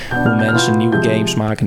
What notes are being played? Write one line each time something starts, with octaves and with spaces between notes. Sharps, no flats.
B2 B3 D4 G6
F6
G6
F6
B2 B3 F4 G6
C3 F3 G#3 G6